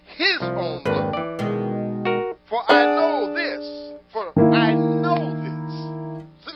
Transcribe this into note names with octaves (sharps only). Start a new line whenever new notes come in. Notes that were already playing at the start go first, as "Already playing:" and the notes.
C2 F3
G#1 F2 A#3 D4 B4
E3 D5
B2 D#3 G#3
F#4 A#4
D4 G#4 F#5
D#3 A#3 E4